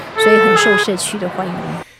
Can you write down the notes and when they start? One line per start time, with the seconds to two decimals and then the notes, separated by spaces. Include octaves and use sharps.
0.17 A4
0.56 G#4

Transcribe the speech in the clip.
所以很受社区的欢迎。